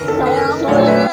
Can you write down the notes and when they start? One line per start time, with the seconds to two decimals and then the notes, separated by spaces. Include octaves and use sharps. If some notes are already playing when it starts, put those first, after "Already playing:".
Already playing: F#1 F#2 D#3 A#4 B4
0.08 A4
0.27 B4
0.38 A#4
0.68 A#1 A#2 F#3 A3 C#5
0.78 C5
0.88 B4